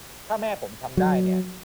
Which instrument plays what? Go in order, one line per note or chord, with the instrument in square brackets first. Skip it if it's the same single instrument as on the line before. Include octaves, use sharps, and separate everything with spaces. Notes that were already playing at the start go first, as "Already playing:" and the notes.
[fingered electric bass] F#3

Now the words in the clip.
ถ้าแม่ผมทำได้เนี่ย